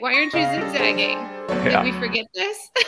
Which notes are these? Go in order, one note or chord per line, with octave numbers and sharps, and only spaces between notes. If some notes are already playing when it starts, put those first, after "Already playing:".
C#6 A#6
C#3 D#5 F5
G3 A4
D4 G#4 C5
D2 F#3 B3 A4 C#5